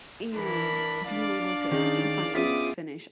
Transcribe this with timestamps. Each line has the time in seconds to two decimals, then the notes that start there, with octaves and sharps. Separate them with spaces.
0.34 E3 D4 A#4 B5
1.05 D4 D5 F5
1.71 D#3 C#4 D#4 G#4
2.35 G3 B3 C#4 F4 G#4 E5 D6 D#6